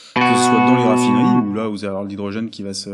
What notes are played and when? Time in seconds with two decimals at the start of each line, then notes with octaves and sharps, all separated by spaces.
0.17 B2 F#4